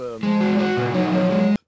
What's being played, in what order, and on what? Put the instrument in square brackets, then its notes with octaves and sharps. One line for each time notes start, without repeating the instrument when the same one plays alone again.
[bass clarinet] F3 [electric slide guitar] G#3
[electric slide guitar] F#4
F#4
A#2
[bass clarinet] F#3 [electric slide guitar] D#4
[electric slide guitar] F3 [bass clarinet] F#3
[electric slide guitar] G#3